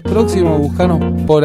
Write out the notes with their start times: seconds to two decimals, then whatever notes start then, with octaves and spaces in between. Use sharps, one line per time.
0.05 F2 F3 A#3 A#4
0.19 G#4
0.32 F4
0.46 D#4 G#4
0.82 F2 F3 A#3 F4 A#4
1.01 F4 A#4